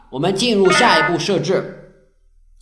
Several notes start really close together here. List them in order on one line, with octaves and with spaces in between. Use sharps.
F5 D#4 D4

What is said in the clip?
我们进入下一步设置，